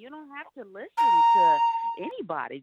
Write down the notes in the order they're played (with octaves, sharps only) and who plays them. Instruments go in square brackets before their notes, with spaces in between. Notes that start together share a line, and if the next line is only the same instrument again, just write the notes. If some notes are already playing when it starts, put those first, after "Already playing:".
[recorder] A#5